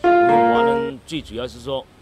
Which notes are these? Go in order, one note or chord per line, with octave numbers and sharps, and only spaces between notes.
F4
A#3
A#4